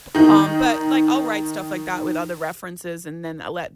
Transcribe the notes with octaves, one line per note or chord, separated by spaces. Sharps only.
D#3 D#4